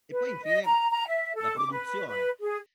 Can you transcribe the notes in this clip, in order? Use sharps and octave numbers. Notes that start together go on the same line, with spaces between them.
B4
D#5
A#5
A#5
E5
A4
D6
B4
B4
G#4